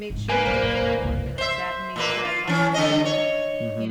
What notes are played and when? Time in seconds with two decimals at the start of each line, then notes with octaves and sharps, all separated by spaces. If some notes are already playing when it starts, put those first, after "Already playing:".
0.10 G#2 G#3
0.30 A#3 B4 G#5
0.45 B1 F#3 C5 D5
0.63 A2
0.81 E2
1.02 C2 F#2
1.38 C5 E5
1.96 A#2 A#3 B4
2.25 F4
2.48 E3 C#4
2.74 D3 C#4 D#5
3.05 C#5